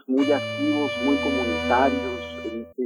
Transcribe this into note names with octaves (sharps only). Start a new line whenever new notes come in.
A2 D5
E2 B3